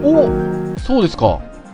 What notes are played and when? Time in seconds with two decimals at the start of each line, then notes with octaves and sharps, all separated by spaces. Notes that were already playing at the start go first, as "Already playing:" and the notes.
Already playing: D#3 F#3 A#3
0.13 D#3 F#3 A#3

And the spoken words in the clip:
おそうですか。